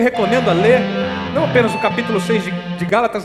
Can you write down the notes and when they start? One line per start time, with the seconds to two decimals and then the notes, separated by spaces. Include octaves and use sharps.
0.14 E2 F5
0.70 G3
1.02 F2
1.37 C3 E3
1.67 A5
1.90 F3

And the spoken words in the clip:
recomendo a ler, não apenas o capítulo 6 de, de Gálatas,